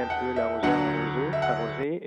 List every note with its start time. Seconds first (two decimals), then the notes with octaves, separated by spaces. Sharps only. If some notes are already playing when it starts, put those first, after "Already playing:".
Already playing: E2 G5 A5
0.10 F#5
0.36 E5
0.63 D2 D3 F#3 F#5
1.33 E5
1.42 F#5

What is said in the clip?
un peu l'arroseur arrosé, arrosé